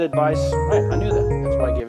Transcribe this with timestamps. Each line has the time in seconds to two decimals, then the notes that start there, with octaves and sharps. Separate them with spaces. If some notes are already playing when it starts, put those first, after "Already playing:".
0.13 C#3 D#5
0.33 D#2 C#5
0.52 D#2 A#4
0.72 G#2 G#4
0.91 A#1 F4
1.11 A#1 G#4
1.30 C#3 A#4
1.45 C#5
1.50 C#2
1.60 D#5